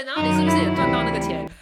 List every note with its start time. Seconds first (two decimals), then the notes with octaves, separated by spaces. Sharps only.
0.16 F#2 D#3 F#3 D#4
0.46 E4
0.75 D2 C3 E3 G3 E4